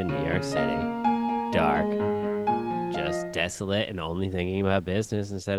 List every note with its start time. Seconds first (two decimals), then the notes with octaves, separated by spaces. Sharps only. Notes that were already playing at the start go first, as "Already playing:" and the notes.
Already playing: F5
0.09 C#3
0.33 C#3
0.52 D#5
0.56 A#3 F5
0.81 A#3
1.04 A#3 G#5
1.29 A#3
1.52 G#3
1.76 G#3
2.00 G#2
2.22 G#3
2.47 A#2 G#5
2.70 F3
2.94 F3 F5
3.06 D#5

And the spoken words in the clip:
in New York City, dark, just desolate, and only thinking about business instead